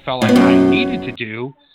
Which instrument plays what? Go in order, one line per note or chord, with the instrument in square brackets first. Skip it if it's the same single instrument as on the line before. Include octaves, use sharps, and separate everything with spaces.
[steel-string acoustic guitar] A2
B3
F#2